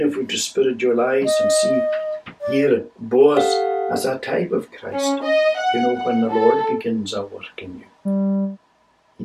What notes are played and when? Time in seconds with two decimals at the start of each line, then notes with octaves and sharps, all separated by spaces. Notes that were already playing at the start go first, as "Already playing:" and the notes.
1.25 D#5
2.41 D5
3.36 G4 A4 F5 F#5
4.92 C#4
5.24 D#5
5.58 F#5
5.95 F#5
6.28 A4
8.05 G3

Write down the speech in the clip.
if we to spiritualize and see here Boaz as a type of Christ, you know, when the Lord begins a work in you, He